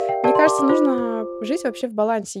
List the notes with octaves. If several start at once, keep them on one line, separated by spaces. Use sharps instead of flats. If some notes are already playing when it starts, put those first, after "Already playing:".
Already playing: G4 A#4 D5 E5 F5
G5
G4 A#4 D5 A5
C6
D6
D6
F4 C5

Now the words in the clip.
Мне кажется, нужно жить вообще в балансе.